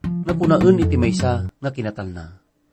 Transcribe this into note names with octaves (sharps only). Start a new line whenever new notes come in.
F3
E3
F#3
A#2
F2
F#3
F#2